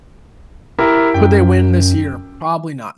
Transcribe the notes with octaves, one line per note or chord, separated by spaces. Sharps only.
E4 G4 A#4
F#2 G5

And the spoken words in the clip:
Could they win this year? Probably not.